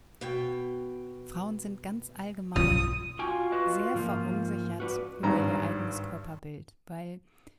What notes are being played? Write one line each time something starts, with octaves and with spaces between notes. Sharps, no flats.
B2 G5
B1 F4 D#6
F4 F#4 G5 G#5
F#4 B4 D#5
G#2 F3 A#3
F#4 B4 D5
G#1 G2 A#5